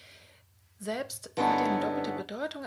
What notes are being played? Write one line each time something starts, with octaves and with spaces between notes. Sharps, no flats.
G2 D3 B3 C#4 D#4 E4